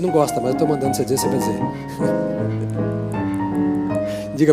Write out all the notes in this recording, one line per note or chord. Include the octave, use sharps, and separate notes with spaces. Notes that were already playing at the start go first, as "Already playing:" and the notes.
D#3 F#5
F5
G#3
C#4 F5
F#5
G#2 F#5
A#5
D#3 G3 B3 A5
A#5
C#3 A#5
E3 G#3 C4 D#4
A2
E3 G#3
G2 A5
A#5
D3 F#3
G#2 D#5